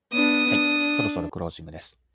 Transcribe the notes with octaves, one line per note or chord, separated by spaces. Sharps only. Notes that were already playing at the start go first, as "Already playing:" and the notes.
B3 D4 D#6
D4